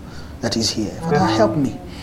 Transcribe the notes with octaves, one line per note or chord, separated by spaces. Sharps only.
E3
D3
A2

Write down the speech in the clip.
that is here. Father, help me